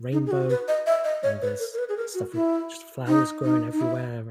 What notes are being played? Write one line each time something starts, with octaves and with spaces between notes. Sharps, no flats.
D#4
G#4
F#4
B4
D#5
E5
D#5
C#5
B4
A#4
A#4
B4
G#4
A#4
F#4
E4
D#4
D#4
D#4
E4